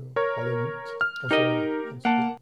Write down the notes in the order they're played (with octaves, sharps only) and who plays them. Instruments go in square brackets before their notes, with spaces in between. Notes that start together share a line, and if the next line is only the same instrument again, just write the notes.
[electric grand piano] A#4 C#5
F6
[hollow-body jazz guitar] D#4 D#5 [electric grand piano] G4 A#4
[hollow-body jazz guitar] A#3 [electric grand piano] F#5 A5